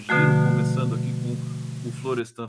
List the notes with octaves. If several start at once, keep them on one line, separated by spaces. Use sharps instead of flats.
B2 D3 F3 A3 F#4